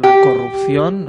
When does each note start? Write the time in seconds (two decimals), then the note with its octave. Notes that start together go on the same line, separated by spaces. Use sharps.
0.03 G4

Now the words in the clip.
la corrupción,